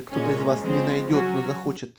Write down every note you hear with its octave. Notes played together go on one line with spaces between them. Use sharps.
A#2 G#3 C#4
C#3 F3 G#3 C4
F#3 C#4 F#4